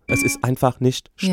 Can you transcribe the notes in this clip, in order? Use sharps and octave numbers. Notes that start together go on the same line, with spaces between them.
C#4 D7